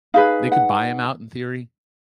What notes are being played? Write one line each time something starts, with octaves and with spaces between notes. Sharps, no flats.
D#4 G#4 B4 F5
F#5